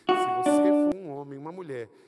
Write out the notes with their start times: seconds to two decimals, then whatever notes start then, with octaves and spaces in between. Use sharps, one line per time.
0.09 F#4
0.46 D4